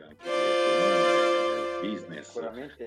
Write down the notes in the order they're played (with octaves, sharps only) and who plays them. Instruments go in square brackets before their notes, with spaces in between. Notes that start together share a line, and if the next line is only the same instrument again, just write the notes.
[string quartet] F4 C5 D5